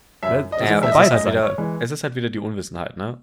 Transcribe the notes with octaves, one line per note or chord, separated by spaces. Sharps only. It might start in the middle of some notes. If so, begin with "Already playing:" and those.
F#2 E5
D#5
E3 G#3
E5
D#5
E5
F#2 D#5
C#5
E3 G#3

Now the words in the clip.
Ne? Also ja, es, ist halt wieder, es ist halt wieder die Unwissenheit, ne?